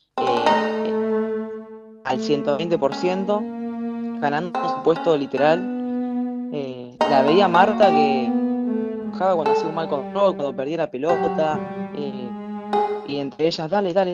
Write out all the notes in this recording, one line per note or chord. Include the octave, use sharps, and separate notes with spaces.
C4
C#4
D4
A3 D#4
A3
G#3
A#3 C#4
C4
C#4
B3 D4
A#3 D#4
F4
A#3
F#4
A#3 G4
B3
A3
G#3
G3 A4
F#3 G4
G3
G#3
G#4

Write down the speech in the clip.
eh, al 120%, ganando su puesto literal. Eh, la veía Marta que bajaba cuando hacía un mal control, cuando perdía la pelota, y entre ellas, dale, dale,